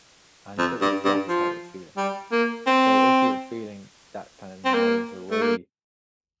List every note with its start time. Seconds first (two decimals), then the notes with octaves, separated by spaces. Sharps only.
0.58 F2
0.81 G2
1.05 G2
1.28 F3
1.97 G3
2.32 A#3
2.67 C4
4.65 C4
4.74 A#3
5.31 A3
5.42 A#3